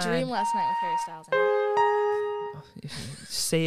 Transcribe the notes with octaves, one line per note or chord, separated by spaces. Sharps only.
A#5
G#4 C5
A#5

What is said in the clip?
dream last night with Harry Styles in it. Say